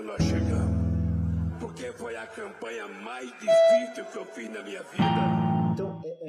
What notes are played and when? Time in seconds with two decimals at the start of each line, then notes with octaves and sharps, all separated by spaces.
0.20 E2 G#2 E3 C#4
3.47 E5
4.99 F#2 A2 E3 F4 G5 A#5